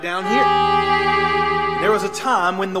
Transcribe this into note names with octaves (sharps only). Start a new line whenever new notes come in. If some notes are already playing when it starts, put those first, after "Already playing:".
E2 G4 G#4